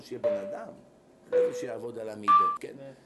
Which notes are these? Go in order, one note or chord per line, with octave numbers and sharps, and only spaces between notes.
D5
B4
D6